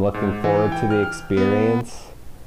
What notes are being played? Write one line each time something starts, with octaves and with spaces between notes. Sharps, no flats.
G#2
E3
G5
F6
F6
B3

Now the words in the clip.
looking forward to the experience.